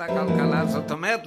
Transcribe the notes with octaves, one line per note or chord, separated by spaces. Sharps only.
F#3 G3 C#4 B4 C5 E5
G#2 E3 F3 A#3 E4 F#4
A3 C4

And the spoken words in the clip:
הכלכלה, זאת אומרת